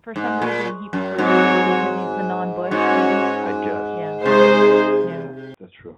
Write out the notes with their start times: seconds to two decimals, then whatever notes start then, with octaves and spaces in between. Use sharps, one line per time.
0.16 G#2
0.42 A#2
0.93 F#2
1.18 G#2 F#3 C4 F#4 C#5
2.71 G#2 C#4 F#4 C#5
4.25 C3 G#3 D#4 G#4 C5